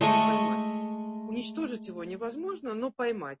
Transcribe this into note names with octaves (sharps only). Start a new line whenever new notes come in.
G#3 A3 D#5 C#6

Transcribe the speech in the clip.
поймать. Уничтожить его невозможно, но поймать.